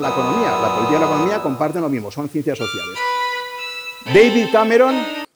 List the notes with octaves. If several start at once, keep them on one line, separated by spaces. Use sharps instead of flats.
F#2 A#2 B3 D#6 E6
D6 F6
B4 B5
E6
C4 A4
D4 D#4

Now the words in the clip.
la economía. La política y la economía comparten lo mismo, son ciencias sociales. David Cameron